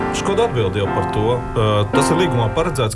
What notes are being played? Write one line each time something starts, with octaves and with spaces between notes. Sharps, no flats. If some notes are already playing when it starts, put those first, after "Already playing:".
Already playing: F2 D3 G3 A#3 G4
D2 C3 F3
F2 C3 F3 C4 A#4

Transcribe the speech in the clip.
Škoda atbild jau par to. Tas ir līgumā paredzēts,